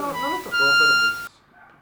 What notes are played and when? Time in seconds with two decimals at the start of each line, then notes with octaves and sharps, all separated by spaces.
0.14 B5
0.54 F6